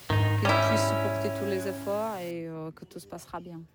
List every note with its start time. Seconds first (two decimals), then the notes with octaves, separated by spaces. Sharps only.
0.10 G#2 D#3 D4 D#4
0.45 G3 C#4 E4